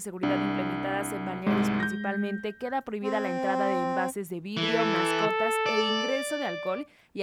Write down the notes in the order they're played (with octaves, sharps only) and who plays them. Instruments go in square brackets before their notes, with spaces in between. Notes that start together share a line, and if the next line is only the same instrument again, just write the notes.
[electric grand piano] C2 [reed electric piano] D4
[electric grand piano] C2 G#2 [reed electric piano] G#3
[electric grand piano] G6 A#6
[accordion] C4
[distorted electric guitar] E3 [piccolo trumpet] A4
[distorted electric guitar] D5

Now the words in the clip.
seguridad implementadas en balnearios principalmente, queda prohibida la entrada de envases de vidrio, mascotas e ingreso de alcohol, y